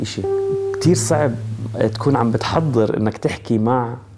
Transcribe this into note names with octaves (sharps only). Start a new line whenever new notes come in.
G4
A2